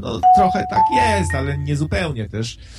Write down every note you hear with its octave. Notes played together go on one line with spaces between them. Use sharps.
F#5
A5
F2
A#6